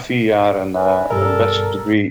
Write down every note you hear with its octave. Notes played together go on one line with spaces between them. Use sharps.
B4 E5 G#5
G2 B2 G4 A4 A#4 D5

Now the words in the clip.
vier jaar een, uh, een bachelor degree